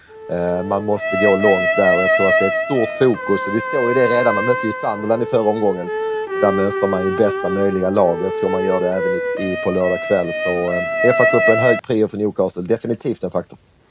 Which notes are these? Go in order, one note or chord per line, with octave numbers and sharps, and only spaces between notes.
A4
E5
E5
D#5
C5
A4
A4
G4
G4
A4
B4
D#5
E5
D#5
E5